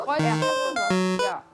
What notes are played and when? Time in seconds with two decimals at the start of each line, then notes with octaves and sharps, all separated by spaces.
0.19 D#3
0.42 C5
0.76 F5
0.90 F#3
1.19 B4